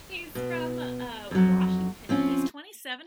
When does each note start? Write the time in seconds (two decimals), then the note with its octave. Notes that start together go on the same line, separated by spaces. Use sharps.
0.35 B2
1.31 F2 F#3
2.09 F3 C4 C#4 F4